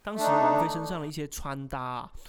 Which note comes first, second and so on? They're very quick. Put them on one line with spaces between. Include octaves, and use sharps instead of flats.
A3 D4 D#4